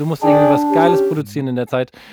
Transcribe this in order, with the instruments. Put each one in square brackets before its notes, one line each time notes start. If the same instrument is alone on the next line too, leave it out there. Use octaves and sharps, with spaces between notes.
[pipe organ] D4 [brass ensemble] G#4 D5 G5
[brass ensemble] C#4 G4